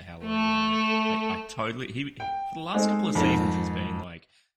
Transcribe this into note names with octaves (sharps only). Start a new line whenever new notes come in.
A3 A4
G5
G#3 C4 D#4 A4
F2 G#2 D#3